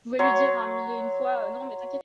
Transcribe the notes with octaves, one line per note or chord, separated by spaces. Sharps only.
F#3 C#5 C6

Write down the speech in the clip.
pouvais lui dire un millier une fois, non, mais t'inquiète